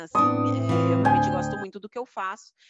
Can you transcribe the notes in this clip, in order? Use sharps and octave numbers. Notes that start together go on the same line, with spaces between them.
A2 B3 C4 D4 D#6
E3 F4
D2 G5 G#5